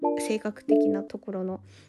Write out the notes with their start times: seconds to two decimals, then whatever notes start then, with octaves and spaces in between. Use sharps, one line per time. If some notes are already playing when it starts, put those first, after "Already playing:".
0.02 D4 F4 A#4 D5 A5
0.68 D4 A4 E5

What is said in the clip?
性格的なところの